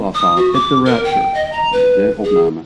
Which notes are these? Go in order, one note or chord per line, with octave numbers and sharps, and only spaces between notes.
D#6
F#4
D6
A#4
G5
D#5
A#5
B4
G#4